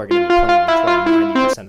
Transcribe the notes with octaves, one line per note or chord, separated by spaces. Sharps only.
F4
F4
F4
E4
F4
E4
C4